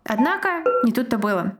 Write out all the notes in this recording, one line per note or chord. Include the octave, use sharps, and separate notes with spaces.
A5
B4